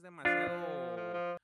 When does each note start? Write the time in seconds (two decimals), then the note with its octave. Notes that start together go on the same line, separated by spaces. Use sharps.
0.25 F3 D4 F4
0.96 F3
1.14 F3